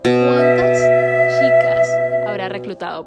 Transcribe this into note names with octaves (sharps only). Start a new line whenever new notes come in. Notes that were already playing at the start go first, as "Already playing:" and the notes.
B2
E5